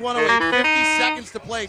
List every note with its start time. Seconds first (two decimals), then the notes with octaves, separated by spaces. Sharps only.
0.17 D#3
0.28 A#3
0.40 E3
0.52 B3
0.64 D#4